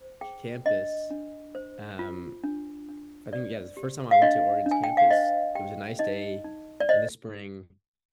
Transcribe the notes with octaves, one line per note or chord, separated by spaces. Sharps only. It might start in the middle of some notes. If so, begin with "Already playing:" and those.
Already playing: C5
G#4 G5
D4 D#5
D4
C5
F4
D4
D4
C5 D5
G4
F5
D4 D#5
D4
G#5
G5
F5
C5 D#5
G4 G5
D#4 D#5
D#4
D5
C5 D#5